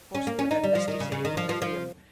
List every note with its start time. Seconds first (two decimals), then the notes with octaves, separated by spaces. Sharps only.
0.15 C#4
0.27 A#3
0.39 C#4
0.51 D#4
0.64 G3
0.75 F3
0.88 D#3
1.00 C#3
1.12 C#3
1.25 D#3
1.37 F3
1.49 F3
1.62 F3